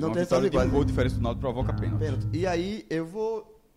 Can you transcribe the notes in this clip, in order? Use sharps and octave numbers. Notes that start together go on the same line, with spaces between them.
G1 C2 G#2 C4
A#1 G#2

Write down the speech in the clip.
Não Uma tem vitória resultados de um iguais. gol de diferença do Náutico provoca pênalti. Pênalti. E aí eu vou.